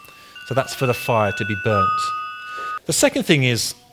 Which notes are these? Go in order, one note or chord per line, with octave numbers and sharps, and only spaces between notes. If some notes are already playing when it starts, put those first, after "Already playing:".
Already playing: D6
F#6 F7
D6 E7
F#6
D#6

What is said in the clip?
So that's for the fire to be burnt. The second thing is